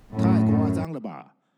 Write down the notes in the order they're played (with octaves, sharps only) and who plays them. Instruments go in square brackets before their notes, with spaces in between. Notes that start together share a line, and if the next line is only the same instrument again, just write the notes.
[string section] F#2 A2
F#2